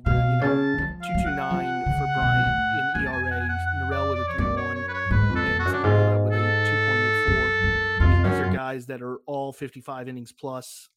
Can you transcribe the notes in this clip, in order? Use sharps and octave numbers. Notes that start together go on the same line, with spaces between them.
B2 F5
C#3 A5
F3
F5
F#3
F#5
F3
C#3
B2
A2
F2 G#5
A5
G#5
G#5
F#5
G#5
F#5
F#5
D5
D5
C#5
F#2 D5
C#5
C#5
B4
C#5
G#2 B4
F2
A4
F2
F#4
F#2
D4
G#2 F4
A4
F#2
F#2
F2 F4
F#2 C#4
F4